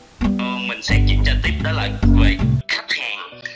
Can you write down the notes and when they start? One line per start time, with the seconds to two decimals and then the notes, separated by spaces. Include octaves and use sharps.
0.21 G3 B3
0.89 G1 D3
1.45 D2
1.60 G#1
2.03 F#1
2.39 C2 A2